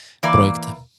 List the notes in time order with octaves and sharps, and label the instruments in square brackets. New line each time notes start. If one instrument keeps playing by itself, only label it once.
[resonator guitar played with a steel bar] E3 A#3 D5